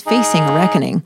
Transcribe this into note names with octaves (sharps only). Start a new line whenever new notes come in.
D#4 G#4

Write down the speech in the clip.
facing a reckoning.